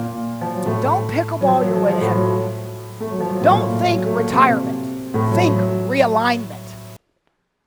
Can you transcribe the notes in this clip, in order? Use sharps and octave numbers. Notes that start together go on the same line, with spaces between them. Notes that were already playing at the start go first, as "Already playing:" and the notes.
Already playing: A#2 A#3
F3
F#3
A2 A3
F#3
F3
F#3
F3
F3
A2 A3
F#3
A3
F#3
F3
F#3
A2 A3
A#2 A#3
F#3
A3
A#3
C3 C4
A2 A3
F#3
F3
F#3